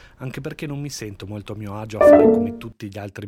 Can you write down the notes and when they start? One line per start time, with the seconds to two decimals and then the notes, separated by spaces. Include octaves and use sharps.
2.01 D5
2.07 D4
2.13 E5
2.19 A4
2.25 A#3